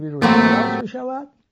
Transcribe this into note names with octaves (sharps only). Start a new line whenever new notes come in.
A2 F#3 A3 A#3 C4 G4